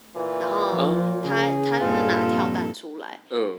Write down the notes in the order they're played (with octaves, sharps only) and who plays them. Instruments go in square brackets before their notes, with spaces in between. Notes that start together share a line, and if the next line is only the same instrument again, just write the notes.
[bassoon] A#2 [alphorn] E3
[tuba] F3
[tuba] C#3 [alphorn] G#4
[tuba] D#1 [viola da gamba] G2 A#2 A4 [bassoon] F4
[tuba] F2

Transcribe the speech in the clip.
然后哦，他他就是拿跳蛋出来，嗯。